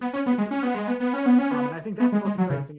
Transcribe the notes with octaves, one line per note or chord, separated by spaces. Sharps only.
B3
C#4
B3
G#3
C#4
B3
G#3
B3
B3
C#4
B3
C#4
B3
B3
G#3
G#3
F#3
C#3